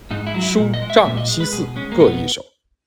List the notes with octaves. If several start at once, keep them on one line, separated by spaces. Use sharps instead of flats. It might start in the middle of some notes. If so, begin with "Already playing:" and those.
G#2 D#4
E4
F#3
E4
A#2
D#5
G#3
E5
A#2 E5
D#5
G#3
B4
B2 G#4
G#3 C#4
A#3
B2 B3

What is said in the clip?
《书丈西寺》各一首。